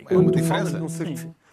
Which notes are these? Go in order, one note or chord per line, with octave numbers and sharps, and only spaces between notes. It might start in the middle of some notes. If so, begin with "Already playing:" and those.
F#3
E3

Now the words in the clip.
é Quando uma tu falas diferença. de um certificado...